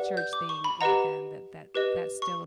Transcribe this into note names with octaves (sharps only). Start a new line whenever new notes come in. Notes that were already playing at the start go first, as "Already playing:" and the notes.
Already playing: G4 B4 D5 F#5
G6
D6
C#6
B5
G4 B4 D#5 F#5 A#5
G4 B4 D#5
C#6